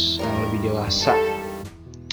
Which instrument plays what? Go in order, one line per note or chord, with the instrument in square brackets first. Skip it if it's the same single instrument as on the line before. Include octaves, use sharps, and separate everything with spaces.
[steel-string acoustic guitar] G2 D#3 G3 [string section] A#4
[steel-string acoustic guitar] G2 D#3 G3 [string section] A4